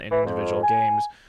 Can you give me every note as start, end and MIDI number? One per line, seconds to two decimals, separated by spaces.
0.10 0.19 52
0.25 0.59 41
0.63 1.05 80